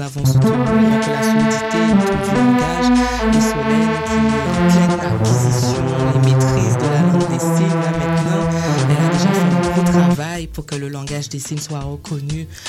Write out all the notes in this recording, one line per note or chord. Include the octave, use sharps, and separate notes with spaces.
C3
C3
A3
B3
A3
G3
B3
A3
F3
F3
F3
A2
A2
B2
B2
C3
C3
A2
B2
D3
F3
F3
E3
E3
D3
C3
D3
E3
F3
G3
F3
F3
F3